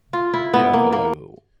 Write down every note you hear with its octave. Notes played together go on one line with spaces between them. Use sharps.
F4
E4
B3
A#3
A#3